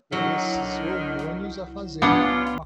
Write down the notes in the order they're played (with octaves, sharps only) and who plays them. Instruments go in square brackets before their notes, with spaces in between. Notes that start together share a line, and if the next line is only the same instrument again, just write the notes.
[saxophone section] D3 D#3 [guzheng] F#3 [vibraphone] E4
[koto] B3 D4 F#5 [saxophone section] C#4 F4